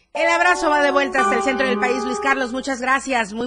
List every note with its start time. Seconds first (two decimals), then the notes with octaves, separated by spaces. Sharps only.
0.15 D5 F5 A5
0.45 F#4
1.18 G#3 G4 G5 D6 F#6
1.69 G#4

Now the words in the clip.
El abrazo va de vuelta hasta el centro del país, Luis Carlos, muchas gracias, muy